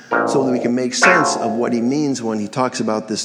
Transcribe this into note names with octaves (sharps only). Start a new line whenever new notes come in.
A1 A#2 A#4
C#3 A3 F4 F#4 A#4 C5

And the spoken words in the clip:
so that we can make sense of what he means when he talks about this